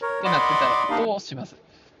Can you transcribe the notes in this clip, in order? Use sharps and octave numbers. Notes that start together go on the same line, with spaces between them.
A#4 C#5
D5 D#5 F#5 B5 C6 D6
A#3 D4 D#4 G4 D#5 F5